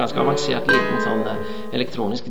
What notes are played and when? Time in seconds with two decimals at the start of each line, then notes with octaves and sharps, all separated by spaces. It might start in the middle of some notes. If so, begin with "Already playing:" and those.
0.11 D3 F#3
0.69 G#3 A3 B4 G6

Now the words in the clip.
ganske avansert liten sånn eh, elektronisk